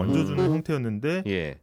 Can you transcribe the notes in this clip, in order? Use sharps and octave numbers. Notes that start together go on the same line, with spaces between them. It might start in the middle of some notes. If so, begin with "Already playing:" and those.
C#3
F#3
D#3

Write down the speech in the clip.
얹어주는 형태였는데 예.